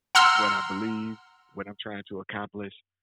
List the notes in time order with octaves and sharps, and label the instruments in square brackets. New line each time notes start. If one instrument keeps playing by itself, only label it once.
[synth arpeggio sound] F#5 A#5 C6 E6 F6